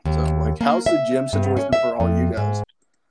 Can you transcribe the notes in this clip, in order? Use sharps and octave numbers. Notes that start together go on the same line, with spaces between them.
D#2
A#3
E5
G2
C#4
E5
F2
G#2